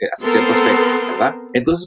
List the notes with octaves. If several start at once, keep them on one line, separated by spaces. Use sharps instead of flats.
B3 C4 A4 A#4 C6